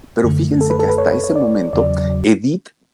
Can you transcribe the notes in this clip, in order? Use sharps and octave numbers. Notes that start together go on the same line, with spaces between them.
F#2 D3 A3
A4
B4
A4
B4
C#5
C#5
D5
E2 C#3 F#3 D5